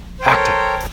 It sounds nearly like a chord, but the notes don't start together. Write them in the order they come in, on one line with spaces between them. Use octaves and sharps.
C5 G5 C#5 A4 A#4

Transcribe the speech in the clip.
acting.